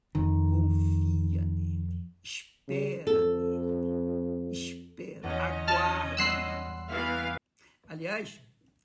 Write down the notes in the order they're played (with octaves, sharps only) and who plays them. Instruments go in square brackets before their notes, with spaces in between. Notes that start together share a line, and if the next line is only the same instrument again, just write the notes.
[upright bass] F2 [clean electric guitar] D#3
[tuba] C#3
[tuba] F2 [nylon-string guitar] A4
[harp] E2 [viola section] C#4 D#5
[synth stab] A5 F6
[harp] G3 B3 C6 [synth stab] E6 F#6 C7
[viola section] E3 B3 F5 [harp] E5